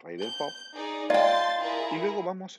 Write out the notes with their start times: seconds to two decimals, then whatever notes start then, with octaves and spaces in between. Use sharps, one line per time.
0.20 G6
0.73 D#4 G#4 D5
1.10 F4 D5 D#5 G5 A5 C6 A6
1.57 E4 G#4 A#4